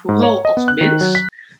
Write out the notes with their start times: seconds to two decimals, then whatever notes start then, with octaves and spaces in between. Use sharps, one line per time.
0.09 G#2
0.23 C#5
0.45 D#5
0.57 B3
0.68 F#6
0.81 D#3
1.01 F#3
1.15 B6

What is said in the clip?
vooral als mens.